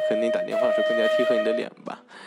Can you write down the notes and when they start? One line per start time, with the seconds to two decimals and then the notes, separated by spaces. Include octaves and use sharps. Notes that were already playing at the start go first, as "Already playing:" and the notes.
Already playing: D#5
0.51 E5
0.60 D#5